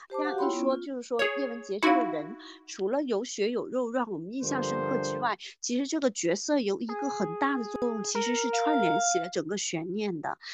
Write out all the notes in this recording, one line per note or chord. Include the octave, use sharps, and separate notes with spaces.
G4 C5 A5 D6
F#4 G4 F5 F#5
E4 F4 C#5 G5 B5 C6
B3 C#4
F4
G#4 C#5
D#4 E4 F#4 F5
G2 D3 F3 G3 A#4 C5
G#4
A#4
F5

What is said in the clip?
这样一说，就是说叶文洁这个人，除了有血有肉，让我们印象深刻之。之外，其实这个角色有一个很大的作用，其实是串联起了整个悬念的。